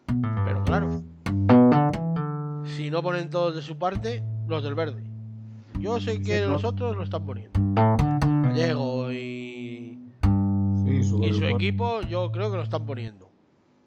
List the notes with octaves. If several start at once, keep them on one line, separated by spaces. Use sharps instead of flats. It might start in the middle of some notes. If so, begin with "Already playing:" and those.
B2
A2
G2
E2
G2
B2
D3
E3
D3
A2
G2
G2
A2
D3
D3
B2
G2
A2